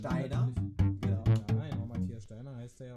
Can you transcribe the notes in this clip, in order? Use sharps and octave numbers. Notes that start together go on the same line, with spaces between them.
E3
B2
G2
G2
G2
A2
A2
G2
F#2